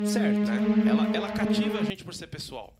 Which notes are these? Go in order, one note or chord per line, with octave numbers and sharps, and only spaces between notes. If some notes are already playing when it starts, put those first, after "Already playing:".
Already playing: G#3
G#3
A3